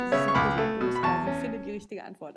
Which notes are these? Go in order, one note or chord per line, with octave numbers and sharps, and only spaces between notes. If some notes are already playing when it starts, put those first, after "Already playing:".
Already playing: B3
C#3 C#5 E5
C#6
C#2 B5 D6
A3
B2
B5
E2 A5 C#6
C#4